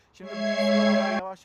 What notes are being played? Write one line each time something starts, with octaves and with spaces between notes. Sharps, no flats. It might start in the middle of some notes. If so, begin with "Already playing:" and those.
G#3 C#5 E5 G#6 C7
G5